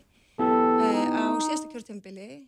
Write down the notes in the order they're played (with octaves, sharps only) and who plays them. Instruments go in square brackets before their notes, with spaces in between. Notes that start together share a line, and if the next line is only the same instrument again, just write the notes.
[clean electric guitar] B3 E4 G4 [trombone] A4
[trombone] D#4